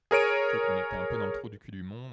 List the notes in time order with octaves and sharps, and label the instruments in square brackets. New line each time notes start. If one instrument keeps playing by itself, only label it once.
[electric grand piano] G#4 A#4 C#5 D7 D#7